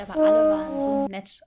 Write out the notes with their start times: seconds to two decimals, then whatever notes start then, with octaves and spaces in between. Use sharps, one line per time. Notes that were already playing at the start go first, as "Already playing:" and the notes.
0.16 D#4
0.69 C#4